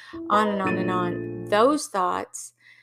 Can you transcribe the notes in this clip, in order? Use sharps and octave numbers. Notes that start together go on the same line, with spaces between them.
E4
B4 D#5 A#5 B5
A#1 F3 A3 A6 D#7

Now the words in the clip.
on and on and on. Those thoughts